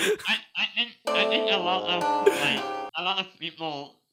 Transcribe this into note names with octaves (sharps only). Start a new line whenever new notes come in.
A3 C4 D5
G#2
D4
C#3 G4